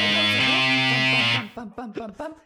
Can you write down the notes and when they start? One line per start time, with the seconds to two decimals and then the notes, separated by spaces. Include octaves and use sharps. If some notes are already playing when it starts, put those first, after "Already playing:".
Already playing: G#2
0.40 C3
1.20 A#2